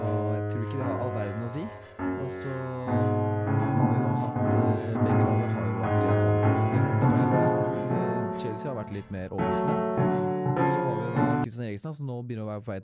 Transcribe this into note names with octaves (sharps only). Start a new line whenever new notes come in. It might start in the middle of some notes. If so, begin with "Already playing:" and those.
Already playing: G#2
F#2
F#2
G#2 B2
A2 C#3
A2 C#3
B2 D3
G#2 B2
F#2 A2
F#2
G#2 B2
F#2 A2
G#2
F#2
G#2
F#2 A2
A2 C#3
B2 D3
C#3 F3
F3 G#3
F#3 A3
F#3 A3
F#3 A3
D3 F#3
D3
C#3 F3
B2 D3